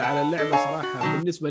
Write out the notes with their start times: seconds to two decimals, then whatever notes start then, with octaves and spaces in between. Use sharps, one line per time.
0.01 A4 B4 F#5 G5 A5
0.38 D4 A4 D#5
0.52 A4 C#5 F5 G#5 A#5
0.83 F#4
1.01 D#3 F#3 A5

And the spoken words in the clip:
على اللعبة صراحة بالنسبة